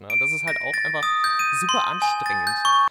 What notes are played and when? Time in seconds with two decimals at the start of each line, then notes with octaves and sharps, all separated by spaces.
0.10 D7
0.48 A#6
0.74 A6
1.03 D#6
1.24 G6
1.39 D#7
1.69 C6
2.02 G#5
2.26 A6
2.47 G6
2.65 C#6